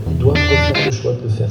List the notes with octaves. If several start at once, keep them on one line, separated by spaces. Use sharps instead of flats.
E2
D4
D3 G#3 F4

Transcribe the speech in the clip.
Ils doivent refaire le choix de le faire.